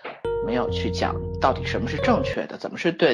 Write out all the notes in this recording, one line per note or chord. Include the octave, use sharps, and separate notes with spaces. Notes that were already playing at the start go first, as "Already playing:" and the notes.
G1 A#4
F2
G1
C3
C#5
G1 C5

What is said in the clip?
没有去讲到底什么是正确的，怎么是对。